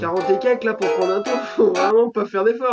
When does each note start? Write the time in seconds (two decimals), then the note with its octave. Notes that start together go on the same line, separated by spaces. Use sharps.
0.16 C4 D4
0.82 B3 E4 G#4 A#4
1.01 E5
1.26 F#3 F#4 G#4 E5
1.75 A3 C#4 F#4 G4